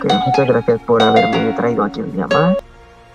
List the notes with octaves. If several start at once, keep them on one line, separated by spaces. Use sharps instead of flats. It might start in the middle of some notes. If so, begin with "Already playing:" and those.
Already playing: C#4
F#5
G#5
F#5
F5
C#4 F#4 A#4
C#5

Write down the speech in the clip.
que muchas gracias por haberme traído aquí un día más.